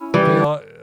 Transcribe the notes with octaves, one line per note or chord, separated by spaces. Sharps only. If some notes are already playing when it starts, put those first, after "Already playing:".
Already playing: C#4 E4
E3 G3